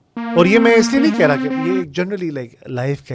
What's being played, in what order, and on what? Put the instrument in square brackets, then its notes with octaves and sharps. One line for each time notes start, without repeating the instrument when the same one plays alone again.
[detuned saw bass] A#3
C4
A#3
A#3
G#3
A#3
C4
C4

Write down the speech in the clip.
اور یہ میں اس لیے نہیں کہہ رہا کہ یہ ایک جنرلی لائک لائف کا